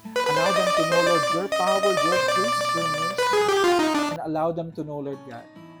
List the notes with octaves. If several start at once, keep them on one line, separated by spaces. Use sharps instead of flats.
B4
B4
C5
D5
D#5
D5
D#5
C5
D5
D#5
D#5
D#5
D5
C5
D5
B4
G#4
G4
F4
D#4
D4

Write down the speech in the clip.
Allow them to know, Lord, your power, your grace, your mercy, and allow them to know, Lord God,